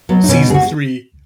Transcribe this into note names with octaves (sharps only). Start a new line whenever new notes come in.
F#3 B3
D#4
B2 C#4
D#4
G#3 G#4
F#4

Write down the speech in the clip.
season three